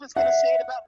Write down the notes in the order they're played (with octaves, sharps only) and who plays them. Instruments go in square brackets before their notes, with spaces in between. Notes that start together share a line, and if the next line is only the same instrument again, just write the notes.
[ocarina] E5 [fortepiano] F#5